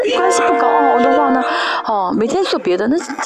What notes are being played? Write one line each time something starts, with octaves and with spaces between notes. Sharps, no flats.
A#3 D#4 F4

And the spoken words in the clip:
关系不搞好的话呢，哦，每天做别的，那这